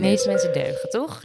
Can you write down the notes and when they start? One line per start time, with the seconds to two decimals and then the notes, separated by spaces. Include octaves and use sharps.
0.05 C5
0.20 B4
0.28 D5
0.34 C5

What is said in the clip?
meeste mensen deugen, toch?